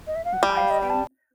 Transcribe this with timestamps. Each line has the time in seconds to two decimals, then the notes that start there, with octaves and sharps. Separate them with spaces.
0.07 D#5
0.16 E5
0.25 F5
0.33 F#5
0.43 G3 G5
0.57 F5
0.71 D#5
0.81 G5
0.90 A5